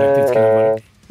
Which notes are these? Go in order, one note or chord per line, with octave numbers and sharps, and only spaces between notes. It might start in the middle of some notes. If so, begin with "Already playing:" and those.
Already playing: C#3
B2
A2